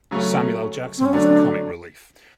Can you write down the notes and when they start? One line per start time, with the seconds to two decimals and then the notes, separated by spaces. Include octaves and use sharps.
0.11 C#3 F#3 A3 C#4
0.98 C4
1.05 C#4
1.13 D3 F#3 A3 D4